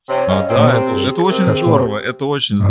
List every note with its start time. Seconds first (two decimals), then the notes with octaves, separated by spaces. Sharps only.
0.09 C3 C4 C#5
0.28 C#3 C#4 D#5
0.49 C3 C4 C#5
0.70 G4
0.90 G#4
1.02 G4
1.14 G#4
1.30 C3 C4 A#4
1.44 A#4
1.52 G#4
1.72 G4